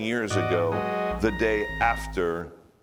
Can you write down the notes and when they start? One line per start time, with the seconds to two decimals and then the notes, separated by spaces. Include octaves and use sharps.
0.31 G#2 F#4 D5 D#5
0.72 F#3 G#3 D#5
1.10 A#1
1.28 A#5
1.69 G#1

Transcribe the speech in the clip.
years ago, the day after